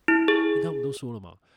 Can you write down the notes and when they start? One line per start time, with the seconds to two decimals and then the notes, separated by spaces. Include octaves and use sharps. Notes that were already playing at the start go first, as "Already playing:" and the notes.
0.08 E4
0.28 G#4